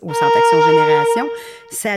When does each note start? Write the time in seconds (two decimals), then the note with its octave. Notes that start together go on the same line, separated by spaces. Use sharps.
0.12 A#4